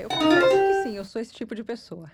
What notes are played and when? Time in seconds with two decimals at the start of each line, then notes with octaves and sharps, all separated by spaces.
0.10 F#5
0.20 D#4
0.30 F4
0.40 C5
0.50 G4